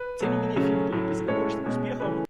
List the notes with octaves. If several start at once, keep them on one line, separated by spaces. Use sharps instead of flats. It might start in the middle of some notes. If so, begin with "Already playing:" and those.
Already playing: B4
B2 F#3 A3
C#3 F#3 A3 C#4
A2 F#3 A3
A2 G#3 C#4 A4 C#5
B2 G#3 C#4
C#3 E3 A3 C#4 B4